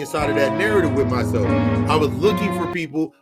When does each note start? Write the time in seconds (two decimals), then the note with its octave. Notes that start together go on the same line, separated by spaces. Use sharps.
0.20 A2 E4
0.66 E2 G#2
1.44 A#3 C#4 D4
1.86 G3
2.24 F3 F#3 F4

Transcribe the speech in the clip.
inside of that narrative with myself. I was looking for people